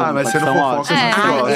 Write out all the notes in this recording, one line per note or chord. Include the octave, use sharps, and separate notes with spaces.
F4
C5
G5